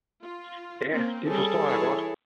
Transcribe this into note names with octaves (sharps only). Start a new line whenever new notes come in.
F4
A#3 C4 C#4
G3 C#4 G#4 A4
E3 E4 C#5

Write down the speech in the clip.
Ja, det forstår jeg godt.